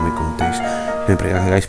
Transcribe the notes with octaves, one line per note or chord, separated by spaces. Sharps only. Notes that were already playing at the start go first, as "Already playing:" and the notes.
Already playing: A#2 B5
A#5
A#2 F#5
F5
D#5
A#3 D#5
F#3 F5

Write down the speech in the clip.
me contéis, que me hagáis